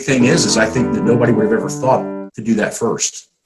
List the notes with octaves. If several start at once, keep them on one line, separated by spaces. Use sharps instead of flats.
D3 G3 B3
E2
D3 G3 B3
D3
G3 D4
D3
G3 D4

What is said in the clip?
thing is, is I think that nobody would have ever thought to do that first.